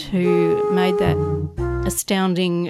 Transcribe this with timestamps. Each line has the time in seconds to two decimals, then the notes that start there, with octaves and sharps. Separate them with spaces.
0.23 G#4
1.06 F2 D3 D#3
1.58 B1 F4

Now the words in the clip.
who made that astounding